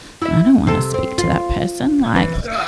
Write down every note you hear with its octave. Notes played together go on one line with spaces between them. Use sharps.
E4 E5
C3 A4
C4
F4
E3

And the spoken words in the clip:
I don't want to speak to that person. Like,